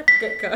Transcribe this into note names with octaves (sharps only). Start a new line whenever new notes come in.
B6